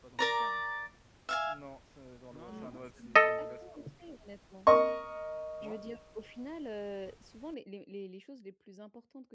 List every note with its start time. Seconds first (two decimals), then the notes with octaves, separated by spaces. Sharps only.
0.19 A#4 D5 A#5
1.29 E5 F5 G#5
3.16 A4 D#5
4.67 A#4 D#5 C#6